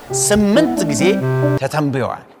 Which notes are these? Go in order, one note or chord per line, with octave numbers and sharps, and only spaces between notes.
C3 G4
C3
E3 E4
B3
A3 D4
A3
G3 C4
C3
D4